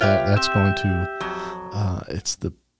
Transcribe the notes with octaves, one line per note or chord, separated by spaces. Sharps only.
F4 G4 B4 C#5 E5
C4 G4 E5
F2 F#3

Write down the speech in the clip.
That that's going to, uh, it's the,